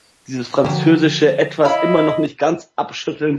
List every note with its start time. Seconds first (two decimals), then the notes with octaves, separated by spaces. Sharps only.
0.65 D3 F3 F#3 G4
1.65 E4 C#5 D#5 F5 B5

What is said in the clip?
dieses französische etwas immer noch nicht ganz abschütteln.